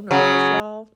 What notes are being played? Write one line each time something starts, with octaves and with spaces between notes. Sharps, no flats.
C#3 F#3